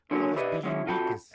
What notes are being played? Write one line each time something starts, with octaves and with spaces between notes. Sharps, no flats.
D3 F#3 A#3 C#4
E4 G4 B4 D5 D#5
F#3 G#3 C#4 E4
C3 F4 F#4 A4 G5 B5